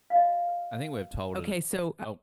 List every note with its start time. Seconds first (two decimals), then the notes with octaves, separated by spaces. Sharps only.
0.10 F5
0.16 F#4 D#5
0.48 B4
0.79 F#4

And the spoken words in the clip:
I think we've told. Okay, it. so Oh.